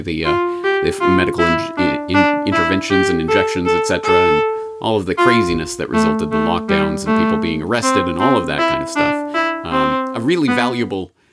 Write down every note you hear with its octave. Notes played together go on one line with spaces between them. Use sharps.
F4
G4
F4
E4
D4
D4
E4
G4
A4
A4
A4
F4
A3
A3
G3
A3
C4
C4
E4
D4
E4
C4
B3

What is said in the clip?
the uh, the medical in, in, interventions and injections, etc., and all of the craziness that resulted, the lockdowns and people being arrested and all of that kind of stuff. Um, a really valuable